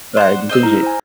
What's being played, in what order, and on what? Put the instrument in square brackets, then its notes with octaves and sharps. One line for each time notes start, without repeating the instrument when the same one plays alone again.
[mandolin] C5 F#5 [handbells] D5
[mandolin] C5 D#5 E6
[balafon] E4 [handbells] A#5 F6
[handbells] C5 G#5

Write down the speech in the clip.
é não tem jeito.